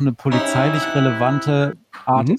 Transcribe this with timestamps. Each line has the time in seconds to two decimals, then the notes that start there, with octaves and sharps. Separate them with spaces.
0.32 C3 C#4 D#4 E4
0.82 F#5